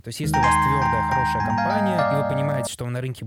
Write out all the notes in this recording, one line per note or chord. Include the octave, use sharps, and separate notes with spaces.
D#2 D#3 G#3
G5 A#5
G#5 C6
G5 A#5
G5 A#5
G#2 G3 A#3 G#5
A#5
F5 G#5
D#5 G5
D5 F5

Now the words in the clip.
То есть если у вас твердая, хорошая компания, и вы понимаете, что вы на рынке